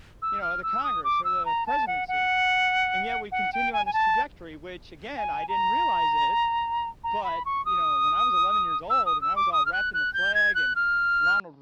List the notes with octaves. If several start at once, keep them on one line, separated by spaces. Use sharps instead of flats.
E6
F6
E6
D#6
D6
E6
A#5
A5
F#5
F#5
F#5
G5
G#5
G#5
A5
G#5
A#5
A#5
B5
C#6
D#6
E6
D#6
E6
D6
D#6
F6
F#6
F#6
G6
G#6
F#6
F6